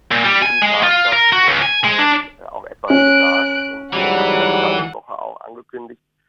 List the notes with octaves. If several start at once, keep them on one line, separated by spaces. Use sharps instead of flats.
A#2
G3
G#5
G#3
F4
A#4
F#4
C#2
G#5
G#3
D4
C#4 F#6 D7
G#2 E3 F#3 G3 F#5